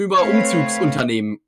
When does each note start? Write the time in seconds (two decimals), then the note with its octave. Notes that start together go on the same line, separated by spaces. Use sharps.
0.19 A3 C4 B4 C#5 F5